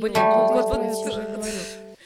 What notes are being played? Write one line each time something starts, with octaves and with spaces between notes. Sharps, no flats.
G3 A3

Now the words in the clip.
Блин, ну Вот вот- вот-